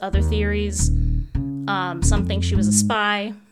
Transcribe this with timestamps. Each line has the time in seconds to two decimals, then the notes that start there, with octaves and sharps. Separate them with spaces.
0.13 D#2
0.79 D#1
1.35 C#3
2.02 D#1
2.16 F2
2.55 G#2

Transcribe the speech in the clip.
other theories. Um, some think she was a spy.